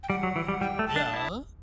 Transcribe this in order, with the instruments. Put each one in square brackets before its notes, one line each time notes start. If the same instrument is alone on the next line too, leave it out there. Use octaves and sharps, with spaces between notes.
[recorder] G5
[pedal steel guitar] G3 [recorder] F#5
[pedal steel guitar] F#3
E3
G3
[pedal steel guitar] G3 [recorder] G5
[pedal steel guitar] A3
[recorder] A5
[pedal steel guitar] D4
E4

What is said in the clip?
Ja,